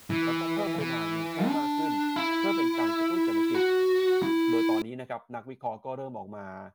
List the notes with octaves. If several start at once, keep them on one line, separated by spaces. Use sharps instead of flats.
E3
E3
D4
E4
F#4
E4